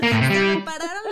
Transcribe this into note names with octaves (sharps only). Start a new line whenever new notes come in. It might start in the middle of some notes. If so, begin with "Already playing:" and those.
A#3
A2
C3
G3